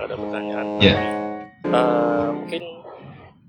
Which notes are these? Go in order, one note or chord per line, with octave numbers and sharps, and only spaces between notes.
G#2
C#5 F#5 A#6
D3 F3 G#3 C4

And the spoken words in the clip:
ada pertanyaan yeah. lagi. Uh, mungkin